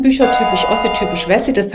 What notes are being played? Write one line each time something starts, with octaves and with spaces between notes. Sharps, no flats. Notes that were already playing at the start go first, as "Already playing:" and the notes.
B3 G#4 B4 C#5 D#5 F5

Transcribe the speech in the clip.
Bücher, typisch Ossi, typisch Wessi. Das